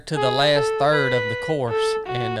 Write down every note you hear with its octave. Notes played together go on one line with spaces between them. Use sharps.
G#4
A4
B4
A4
F#4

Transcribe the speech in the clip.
to the last third of the course, and